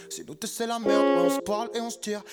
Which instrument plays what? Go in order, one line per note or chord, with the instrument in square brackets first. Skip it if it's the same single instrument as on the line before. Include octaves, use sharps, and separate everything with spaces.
[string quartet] C#4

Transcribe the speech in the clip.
Si nous c'est la merde, ouais, on se parle et on se tire.